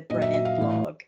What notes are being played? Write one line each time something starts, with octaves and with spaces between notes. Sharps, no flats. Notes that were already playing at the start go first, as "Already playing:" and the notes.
A#2 F#3 D#5
E5
E5
F5
A2 E3